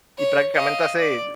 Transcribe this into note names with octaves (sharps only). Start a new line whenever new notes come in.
C#5
D#5 F5
D5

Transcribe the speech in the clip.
Y prácticamente hace,